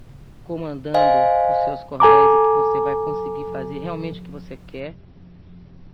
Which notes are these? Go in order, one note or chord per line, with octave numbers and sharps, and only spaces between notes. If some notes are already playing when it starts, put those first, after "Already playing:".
C5 D#5 F5 G#5
A4 G#5 A#5 D6